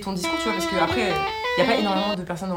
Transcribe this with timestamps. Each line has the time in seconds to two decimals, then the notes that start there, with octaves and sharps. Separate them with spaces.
0.24 E4
0.87 E4
0.92 F#4
1.10 G4
1.27 A4
1.44 B4
1.61 C4
1.78 D#4
1.96 D#4